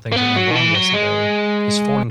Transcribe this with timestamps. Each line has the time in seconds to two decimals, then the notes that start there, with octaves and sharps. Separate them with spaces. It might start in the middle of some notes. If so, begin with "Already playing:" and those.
0.12 A#3
0.16 B3
0.36 F#3
0.51 D#3
0.55 E3
0.74 F#3
0.94 G#3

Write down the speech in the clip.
things that went wrong yesterday is falling